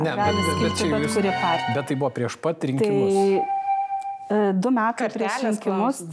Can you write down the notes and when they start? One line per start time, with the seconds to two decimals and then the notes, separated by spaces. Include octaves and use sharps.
0.20 F#2 C6 F#6
0.94 G3 A3 C#6
1.24 C3 F#5 G5 A#5
3.12 G5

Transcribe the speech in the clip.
Ne, gali bet, skirti bet, bet jūs, kuri partija. Bet tai buvo prieš pat rinkimus. Tai, e, du metai prieš rinkimus klausim.